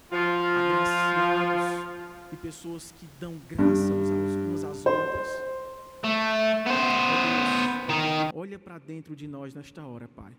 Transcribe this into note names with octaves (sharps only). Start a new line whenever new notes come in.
F3 F4
G2
C5
A3
B3 C5
D#3 D#4